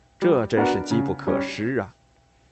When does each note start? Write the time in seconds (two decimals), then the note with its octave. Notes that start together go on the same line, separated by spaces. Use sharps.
0.22 G3
0.57 B3 D4 F#4 A#4
0.91 C#3
1.27 G3 C#4